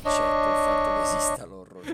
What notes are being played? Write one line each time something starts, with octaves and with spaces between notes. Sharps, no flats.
D4 C#5 D#5